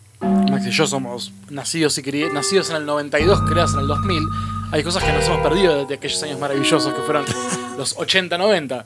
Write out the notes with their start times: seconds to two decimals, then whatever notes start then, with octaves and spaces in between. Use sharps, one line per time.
0.21 G3 A#3 F#4
2.22 G4
3.20 G1 F#2 D#3 A3 D#6
5.00 D#1 G4 A#4 B4 F5
6.01 F#2
6.53 D#4 F#4
6.92 A#3
7.34 B3